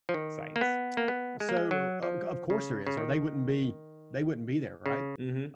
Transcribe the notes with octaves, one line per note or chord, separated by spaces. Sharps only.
F3
D#3
A#3
B3
A#3
B3
G#3
A#3
G#3
F#3
F3
C#3
C#3
D#3
C#3